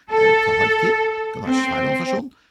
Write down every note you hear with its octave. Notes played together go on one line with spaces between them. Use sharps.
A4
C4